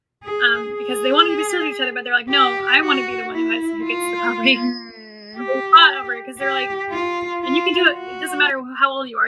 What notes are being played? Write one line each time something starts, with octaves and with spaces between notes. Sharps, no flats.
G#4
G#4
G4
F#4
E4
F4
G4
G4
F4
F4
F#4